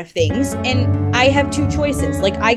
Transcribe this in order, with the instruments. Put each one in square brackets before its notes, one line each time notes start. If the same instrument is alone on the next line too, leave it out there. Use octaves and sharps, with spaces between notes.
[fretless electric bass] G2
[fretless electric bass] F#2 [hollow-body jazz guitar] C#4
[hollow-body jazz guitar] A3
[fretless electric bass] G2 [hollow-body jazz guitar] D3
[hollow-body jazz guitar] D3
[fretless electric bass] F#2 [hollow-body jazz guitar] C#4
[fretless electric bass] G2
[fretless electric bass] F#2 [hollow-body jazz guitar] A3
[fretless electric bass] F#2 [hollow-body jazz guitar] D3
[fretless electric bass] E2
[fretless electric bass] F#2 [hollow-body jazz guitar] D3
[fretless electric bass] E2 [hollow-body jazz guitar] C#4
[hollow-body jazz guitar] A3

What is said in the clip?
of things. And I have two choices. Like I